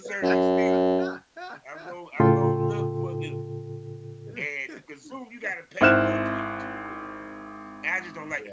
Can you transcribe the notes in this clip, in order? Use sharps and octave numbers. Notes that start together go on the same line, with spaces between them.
F#2
A2 C#3 F4 A4 G5 C6
G#1 C4 E4 F6 F#6 E7